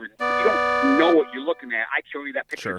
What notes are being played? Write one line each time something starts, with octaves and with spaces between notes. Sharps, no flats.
B3 D5